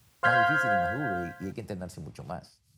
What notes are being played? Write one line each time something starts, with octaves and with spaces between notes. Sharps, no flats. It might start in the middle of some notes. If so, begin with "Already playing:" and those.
C5 F5 F6 G6 G#6 B6